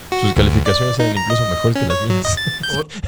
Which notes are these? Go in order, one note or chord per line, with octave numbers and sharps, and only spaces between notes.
F#4
D2
D5
D#4
A#5
D#5
C#4
C#5
F#3
D#5
A6
G6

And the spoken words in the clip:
Sus calificaciones eran incluso mejores que las mías. O-